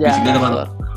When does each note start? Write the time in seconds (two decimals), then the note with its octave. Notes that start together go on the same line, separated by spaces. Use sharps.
0.09 C#4
0.25 A#2 F4